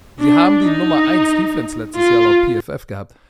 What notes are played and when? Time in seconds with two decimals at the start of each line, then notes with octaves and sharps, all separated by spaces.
0.20 D4
0.63 D#4
1.96 F4